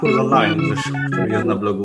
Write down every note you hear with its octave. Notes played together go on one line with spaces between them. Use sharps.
A3 C#6 E6
E3
D6 F#6
C#3 C#6 E6
A5 C#6
C#3
F#5 A5
F#3 E5 G#5
E5 G#5
B3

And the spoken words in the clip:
kurs online, zresztą, który jest na blogu